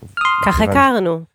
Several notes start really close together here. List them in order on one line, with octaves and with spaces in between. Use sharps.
F6 D#6 C6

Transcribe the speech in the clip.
כך הכרנו.